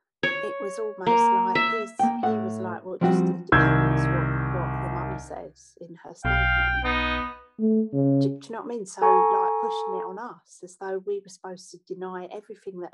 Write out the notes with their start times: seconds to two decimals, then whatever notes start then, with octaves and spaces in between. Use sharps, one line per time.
0.23 C#5
1.07 A#3
1.55 E5
1.99 A#3 G5
2.23 A2 F#5
3.01 F3 G3 C4 F#4
3.52 C2 D#3 E6 G6 G#6
6.25 B1 F5 G5
6.84 B3 D#4
7.59 A3
7.93 C#3
9.02 A4 G#5 A#5 C#6